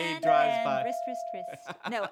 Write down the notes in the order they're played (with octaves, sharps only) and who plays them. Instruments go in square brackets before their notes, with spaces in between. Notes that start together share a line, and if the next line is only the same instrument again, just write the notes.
[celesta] E5 F5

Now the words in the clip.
Hand, drives hand, by. Wrist, wrist, wrist. No,